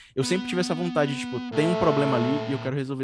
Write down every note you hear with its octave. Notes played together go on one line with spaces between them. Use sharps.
B3
A#2 A3 E5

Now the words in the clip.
eu sempre tive essa vontade de, tipo, tem um problema ali e eu quero resolver